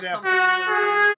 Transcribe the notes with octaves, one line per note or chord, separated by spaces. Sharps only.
F#4
G#4